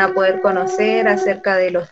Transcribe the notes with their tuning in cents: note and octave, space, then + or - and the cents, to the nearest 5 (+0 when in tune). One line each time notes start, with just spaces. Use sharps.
F#4 +25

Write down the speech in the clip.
a poder conocer acerca de los